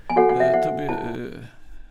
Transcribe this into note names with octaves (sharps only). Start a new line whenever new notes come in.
G#5
F#4 A4 C#5 F#5
F#5
E5
E4 C5 F#5
E4 C5 A5